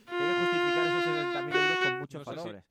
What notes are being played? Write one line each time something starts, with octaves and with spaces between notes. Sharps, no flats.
F4
F#4